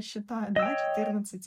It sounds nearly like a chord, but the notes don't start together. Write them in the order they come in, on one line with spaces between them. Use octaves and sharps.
D#5 E6 G5 C#5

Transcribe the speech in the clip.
считаю, да, 14